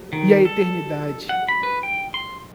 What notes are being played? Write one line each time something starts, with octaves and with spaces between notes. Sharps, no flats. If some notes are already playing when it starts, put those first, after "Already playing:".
D#3
A4
F#5
B5
B4
G5
C6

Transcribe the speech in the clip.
e a eternidade.